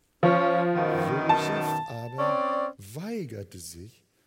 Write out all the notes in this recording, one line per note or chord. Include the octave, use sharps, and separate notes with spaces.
F3 C#4 C#5
F#2 B2 D#3
A5
C4 C#4 D5